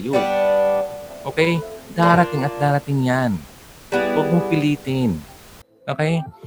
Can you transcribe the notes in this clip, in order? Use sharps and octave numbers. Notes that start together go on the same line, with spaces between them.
G3 B3 D4
A#3 D4 F4
G3 B3 E4 G#4